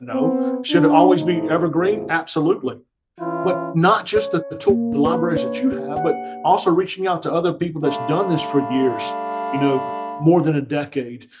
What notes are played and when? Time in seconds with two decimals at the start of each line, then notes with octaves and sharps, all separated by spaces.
0.11 B3 C4
0.70 D4
1.17 A2 C3 F3 A3 D#4
1.78 D#2 G#2 C3 E4 F4 G#4
3.20 E3 C#4 E4 F4
4.16 C#5
4.69 A#3
4.92 D4
5.05 B4
5.36 C#5
5.72 G4
5.96 F#5
7.83 G3 A3 D4 F5 B5